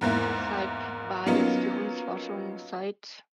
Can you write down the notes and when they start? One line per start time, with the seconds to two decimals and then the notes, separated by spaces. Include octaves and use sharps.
0.01 E2 G#2 A#3 E4
1.26 F#3 A#3 B3 C#4 D#4 F4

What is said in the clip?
Und deshalb war jetzt für uns Forschung seit